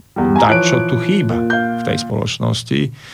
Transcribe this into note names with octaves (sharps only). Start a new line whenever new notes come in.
E2 G3
G#5 A#5
E3 F3 C#5 F#6 D7
A#2
F5 G6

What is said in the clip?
dať čo tu chýba v tej spoločnosti.